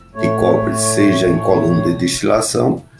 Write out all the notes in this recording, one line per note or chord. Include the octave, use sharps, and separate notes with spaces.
A2 A3 C#5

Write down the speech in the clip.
de cobre seja em coluna de destilação,